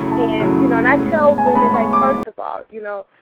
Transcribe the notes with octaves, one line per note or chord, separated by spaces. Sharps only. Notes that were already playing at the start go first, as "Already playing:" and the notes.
Already playing: F#2 C#3 F#3 A3 E4
A5
F#2 C#3 F#3 A3 E4
A2 G#3 B3
G#5
A5
A2 G#3 B3 B5
C#6
D6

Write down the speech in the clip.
and you know and I tell women like first of all you know